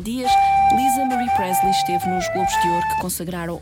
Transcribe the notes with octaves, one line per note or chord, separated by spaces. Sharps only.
G5
G5
F#5
G5
A5
G5
G5
F#5
E5
G5
A5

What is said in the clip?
dias, Lisa Marie Presley esteve nos Globos de Ouro que consagraram